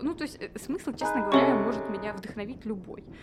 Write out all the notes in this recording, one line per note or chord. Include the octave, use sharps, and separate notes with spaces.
D#4 G#4 B4
C3 C#4 G#4 A4 C#5 A5 C#6 D#6